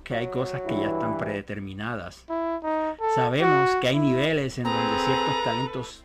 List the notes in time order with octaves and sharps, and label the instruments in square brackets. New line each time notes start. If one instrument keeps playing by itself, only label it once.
[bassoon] F#3
[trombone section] G2 E3 E4
[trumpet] E4
D#4
A4
F#4
E4
[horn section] C4 G#4 [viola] A4 B4 [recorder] A#5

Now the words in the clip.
que hay cosas que ya están predeterminadas. Sabemos que hay niveles en donde ciertos talentos